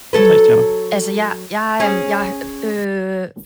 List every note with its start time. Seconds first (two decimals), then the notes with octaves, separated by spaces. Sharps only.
0.13 F#3 A4 B4
1.80 C#4 G#4